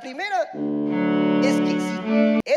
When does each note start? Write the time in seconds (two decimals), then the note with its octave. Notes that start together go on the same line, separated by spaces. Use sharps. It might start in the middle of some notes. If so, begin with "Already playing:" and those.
0.54 D2
0.88 F#3
2.03 A3 D4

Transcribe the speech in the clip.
primera es que si he